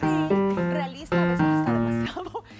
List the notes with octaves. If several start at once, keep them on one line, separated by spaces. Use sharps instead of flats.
D#3
G3
F3
F3
D#3
A#2